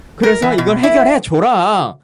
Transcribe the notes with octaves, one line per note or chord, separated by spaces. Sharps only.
A#4
E3
B2
E4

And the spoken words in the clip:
그래서 이걸 해결해 줘라.